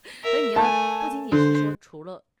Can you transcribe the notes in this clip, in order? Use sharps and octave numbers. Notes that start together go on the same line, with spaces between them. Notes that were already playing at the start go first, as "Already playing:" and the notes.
A#4 E5
A3 G#5 A5
D3 C5